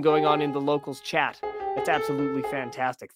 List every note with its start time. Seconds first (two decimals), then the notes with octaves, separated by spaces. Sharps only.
0.09 G4
0.26 G#4
1.43 G#4
1.60 G4
1.77 G#4
1.93 A4
2.18 A4
2.44 G#4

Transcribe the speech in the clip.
going on in the locals chat. That's absolutely fantastic.